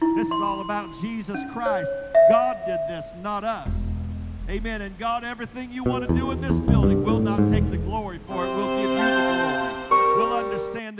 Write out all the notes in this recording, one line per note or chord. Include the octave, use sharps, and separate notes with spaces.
E4
C6
C#4
C#5
E5
E1 B2
B2
E2
E2
C2
G2
A2
G#2
E1
C3 C4 C5
F5 A5 G6
G3 A#4 C#6